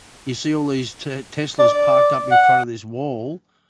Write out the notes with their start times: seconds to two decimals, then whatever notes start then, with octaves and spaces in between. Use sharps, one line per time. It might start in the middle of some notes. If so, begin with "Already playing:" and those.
1.59 D5
2.31 F#5